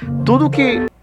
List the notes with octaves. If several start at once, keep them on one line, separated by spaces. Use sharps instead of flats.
F2 C#3 A#3
C#3 E3 C5
A4 A#4 C#5 F5
F2 B3 G4 A4 A6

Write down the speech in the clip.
Tudo que,